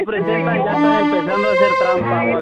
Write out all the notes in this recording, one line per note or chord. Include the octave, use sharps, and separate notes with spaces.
E3
D4
C5
A#2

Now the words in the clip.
este presentan, señor- ya están empezando a hacer trampa, agua